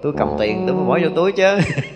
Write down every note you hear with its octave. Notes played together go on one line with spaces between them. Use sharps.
D2
F#3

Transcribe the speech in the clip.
Tôi cầm tiền tôi mới bỏ vô túi chứ.